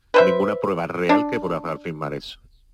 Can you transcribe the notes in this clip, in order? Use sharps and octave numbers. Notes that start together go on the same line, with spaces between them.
B4 C5 E5
D4